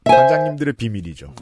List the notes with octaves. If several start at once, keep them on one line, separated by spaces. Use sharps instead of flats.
C5 E5 G#5